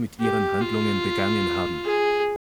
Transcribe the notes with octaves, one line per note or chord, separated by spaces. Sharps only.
G4
F4
G#4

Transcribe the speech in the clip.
mit ihren Handlungen begangen haben.